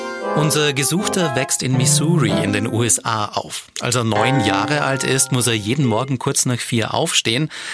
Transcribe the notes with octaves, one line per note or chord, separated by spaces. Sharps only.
G#3 E4 G4 B4 C5 D5
G#4
G4
F#2 C3 G#3 G4 G5
F4 E5 G#5
D3 F3
D3 E3 F3 G3 G#3 E4
C4
C3 G#4 C6 C#6
D4
A#5 F6
G#4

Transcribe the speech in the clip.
Unser Gesuchter wächst in Missouri in den USA auf. Als er neun Jahre alt ist, muss er jeden Morgen kurz nach vier aufstehen,